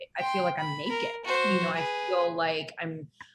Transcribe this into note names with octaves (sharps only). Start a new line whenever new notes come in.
G5 C6
B5
A#4
F#4 C5
G#4 B4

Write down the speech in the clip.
i feel like i'm naked you know i feel like i'm